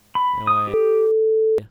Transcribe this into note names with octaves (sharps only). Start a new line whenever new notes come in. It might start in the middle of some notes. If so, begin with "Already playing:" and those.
B5
D#6
G4